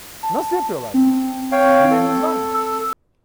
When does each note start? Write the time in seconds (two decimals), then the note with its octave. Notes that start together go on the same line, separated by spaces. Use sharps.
0.23 A5
0.94 C4
1.52 C#5 F5 G5
1.91 A4
2.54 E6